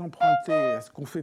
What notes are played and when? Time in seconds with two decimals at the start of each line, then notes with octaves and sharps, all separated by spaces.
0.21 F5
0.49 D#5